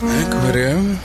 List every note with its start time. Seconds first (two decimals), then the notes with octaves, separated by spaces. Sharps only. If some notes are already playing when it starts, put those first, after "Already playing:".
Already playing: A#3
0.22 F#3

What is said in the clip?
Ek hoor jou.